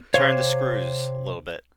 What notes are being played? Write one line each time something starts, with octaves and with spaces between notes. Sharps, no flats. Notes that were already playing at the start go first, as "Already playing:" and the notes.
C3 C5 C#5 F5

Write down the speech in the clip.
turn the screws a little bit.